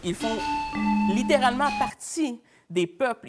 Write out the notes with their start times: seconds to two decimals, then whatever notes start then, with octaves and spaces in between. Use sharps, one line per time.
0.20 D4
0.38 A5
0.73 G#3 D4
1.66 G#5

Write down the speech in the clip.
Ils font littéralement partie des peuples.